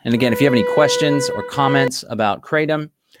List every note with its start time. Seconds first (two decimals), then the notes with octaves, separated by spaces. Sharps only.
0.19 B4
1.55 B4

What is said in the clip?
And again, if you have any questions or comments about Kratom,